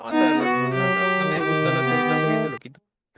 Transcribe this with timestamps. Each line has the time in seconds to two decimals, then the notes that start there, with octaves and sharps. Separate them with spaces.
0.10 B3 D#4
0.32 B3
0.43 F#4
0.54 C3
0.75 F#3 G4
0.97 F#3
1.18 D#3
1.40 D#3 G4
1.61 C3
1.83 B3
2.05 D#3
2.25 A3